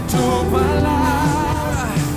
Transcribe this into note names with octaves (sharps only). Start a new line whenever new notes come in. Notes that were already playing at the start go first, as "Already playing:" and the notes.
B2 F#4 F#5
B1
B1 G4 G5
B2
D3
C4
D3 B4 B5
D3
E3